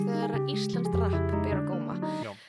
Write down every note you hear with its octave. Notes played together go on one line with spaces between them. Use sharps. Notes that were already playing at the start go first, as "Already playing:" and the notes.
Already playing: D3 G3 D#4 G4 G#4
D#4
G#4
C#3 G4
G#3
F3
G#4
F2 G4
C#3 E4
G#3 D#4
D3 D4
A#3
F#3
D#4